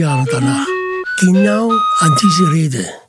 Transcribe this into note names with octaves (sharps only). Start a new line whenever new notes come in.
A5
A#4
C#4
F#4
F#6
C5
D#6
D#6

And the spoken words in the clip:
Jahre danach, genau an diese Rede,